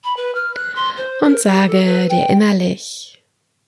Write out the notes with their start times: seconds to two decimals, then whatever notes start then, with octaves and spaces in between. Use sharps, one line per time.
0.04 B5
0.17 B4
0.35 F6
0.55 F#6
0.75 C6
0.97 C5
1.23 A#4
1.48 G4
1.67 A4
1.86 B4
2.09 G5